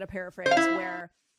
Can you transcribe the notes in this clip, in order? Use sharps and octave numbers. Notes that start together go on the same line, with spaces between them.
C5
F5
E4